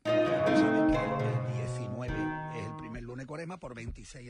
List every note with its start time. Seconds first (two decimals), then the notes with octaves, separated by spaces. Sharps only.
0.05 D#4 F4 D#5
0.25 F#2 C#3 E3
0.46 A3 C4 D#4
0.93 C#3 C5
1.19 B2
2.08 D#3